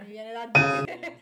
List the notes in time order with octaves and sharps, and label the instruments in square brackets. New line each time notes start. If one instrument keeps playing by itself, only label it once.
[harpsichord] C#3 [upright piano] D#7